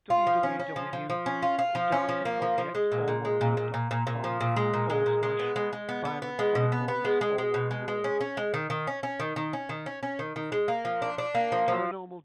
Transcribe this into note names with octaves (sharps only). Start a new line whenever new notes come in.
F4
F3
C#4
C#4
F3
F3
F3
C#4
F4
F4
F3
C#4
F3
A#3
F3
F3
G#3
A#2
A#2
G#3
A#2
A#2
A#2
A#2
A#2
F3
A#2
G#3
A#2
G#3
A#2
G#3
B3
G#3
G#3
B3
B3
B3
G#3
B2
B3
B3
G#3
G#3
G#3
B2
G#3
G#3
C#4
C#4
G#3
D#3
D#3
C#4
C#4
D#3
D#3
C#4
D#3
C#4
C#4
D#3
D#3
G#3
A#3
F3
D4
D4
A#3
F3
F3